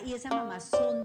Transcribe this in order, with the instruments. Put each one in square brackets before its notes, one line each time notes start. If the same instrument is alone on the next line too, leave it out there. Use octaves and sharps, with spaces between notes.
[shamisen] A#3
[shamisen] C4 [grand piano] D5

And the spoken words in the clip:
y esa mamá son